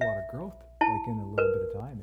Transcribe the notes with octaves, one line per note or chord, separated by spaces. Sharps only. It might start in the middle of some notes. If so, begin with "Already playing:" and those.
E5
E4 A5
A#4 B4